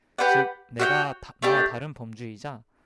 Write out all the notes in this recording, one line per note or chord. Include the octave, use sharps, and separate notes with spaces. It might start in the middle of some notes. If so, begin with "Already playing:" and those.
G4 B4 D5 F#5
F#4 C#5 E5 G5
A3 D4 G4